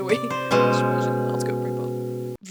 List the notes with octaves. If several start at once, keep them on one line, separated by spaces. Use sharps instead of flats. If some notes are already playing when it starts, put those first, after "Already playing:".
Already playing: C3
D5
C5
B2 G#3 C#4 C5